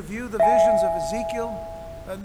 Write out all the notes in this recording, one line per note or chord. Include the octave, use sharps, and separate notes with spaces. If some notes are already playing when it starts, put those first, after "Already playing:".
E5 G#5